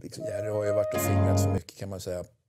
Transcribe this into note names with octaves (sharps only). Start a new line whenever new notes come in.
D#5
G2 C#3 G#3 A#3 F4 F5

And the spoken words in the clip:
Liksom. Jerry har ju varit och fingrat för mycket kan man säga